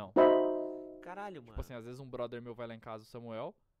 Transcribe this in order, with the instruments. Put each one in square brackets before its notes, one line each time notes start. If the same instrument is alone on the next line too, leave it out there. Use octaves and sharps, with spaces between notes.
[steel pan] D#4 F#4 C5 D#5 E5 B5